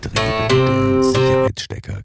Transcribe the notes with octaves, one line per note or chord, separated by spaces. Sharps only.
A2 A3
C3 C4
C3 C4